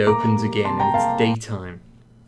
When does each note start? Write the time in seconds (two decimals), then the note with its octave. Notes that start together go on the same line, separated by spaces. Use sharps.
0.06 A#3 A#5 D6
0.35 G3
0.64 C3 A5 C6
0.79 G5 A#5
0.94 A#3 F5 A5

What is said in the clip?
opens again and it's daytime